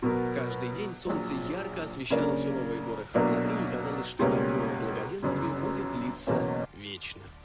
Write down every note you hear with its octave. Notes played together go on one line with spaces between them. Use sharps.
B2 F#3 B3 F#4 A#4
A#1 A#2 F#3
C#3 F#3 A#3 D4 A#4
B1 B2 F#3 A#3 D4
C#2 B2 G3 A#3 C#4
G1 F#2 C#3
F#1 E2 B2 A#3 C#4